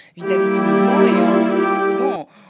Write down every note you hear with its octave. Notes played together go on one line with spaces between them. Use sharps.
G3 A#3 E4 G4
G4
F4
G4